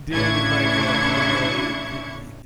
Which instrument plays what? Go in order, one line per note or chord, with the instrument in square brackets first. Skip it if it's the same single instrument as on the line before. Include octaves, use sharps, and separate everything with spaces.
[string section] A1 C#3 D4 E4 C#6 G#6